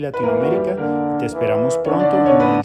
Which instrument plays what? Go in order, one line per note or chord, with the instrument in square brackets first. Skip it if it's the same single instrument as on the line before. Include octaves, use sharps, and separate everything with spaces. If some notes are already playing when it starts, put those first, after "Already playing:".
[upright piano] B4
[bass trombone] E3 [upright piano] A#3 A#4
[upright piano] F#4
G3 G4
[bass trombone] D3 [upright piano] A#3 A#4
[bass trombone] E3
[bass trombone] D3 [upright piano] C#4 C#5
[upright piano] D4 D5
D4 D5
C#4 C#5
B3 B4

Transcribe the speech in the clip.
Latinoamérica y te esperamos pronto en el